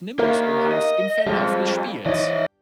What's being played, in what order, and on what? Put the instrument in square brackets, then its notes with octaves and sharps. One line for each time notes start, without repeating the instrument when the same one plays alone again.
[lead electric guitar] D#3 A#3 [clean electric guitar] A#4 E5 F5
[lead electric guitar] D#5
[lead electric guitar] F2 [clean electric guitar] G3 G#3
[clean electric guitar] E3 D#4 [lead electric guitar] D5 D#5